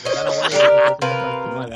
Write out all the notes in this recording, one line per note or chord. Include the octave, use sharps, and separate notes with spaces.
C#4 D#5
D4 G4 A#4
C3 F4 A#4 B4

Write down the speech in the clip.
Dana White y esos 349.